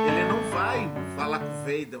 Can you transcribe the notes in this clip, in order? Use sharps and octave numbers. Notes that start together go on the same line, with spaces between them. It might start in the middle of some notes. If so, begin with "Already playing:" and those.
Already playing: A3 A4
A1
A1
G2
D3
F#2
A3
D3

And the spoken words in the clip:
Ele não vai falar com o Vader.